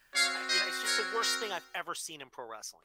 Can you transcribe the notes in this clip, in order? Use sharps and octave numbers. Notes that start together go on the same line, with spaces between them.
C4 F#4 C#5 F5
C5 D#5
A#4 C#5
A#4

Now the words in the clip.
uh, you know it's just the worst thing I've ever seen in pro wrestling.